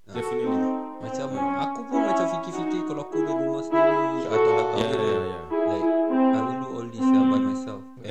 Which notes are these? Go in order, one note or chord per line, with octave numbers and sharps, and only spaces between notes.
F#4 A4
C4 D#4
C4
C#4
C#4 E4
D#4 F#4
E4 G#4
E4 G#4
F#4 A4
F#4 A4
E4 G#4
E4 G#4
C4
C4